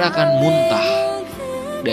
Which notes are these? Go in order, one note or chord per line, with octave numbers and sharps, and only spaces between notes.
E5